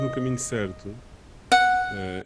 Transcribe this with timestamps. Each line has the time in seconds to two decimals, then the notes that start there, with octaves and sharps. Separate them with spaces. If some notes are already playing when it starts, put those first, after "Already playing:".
Already playing: D#5
1.52 F#5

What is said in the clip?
no caminho certo eh,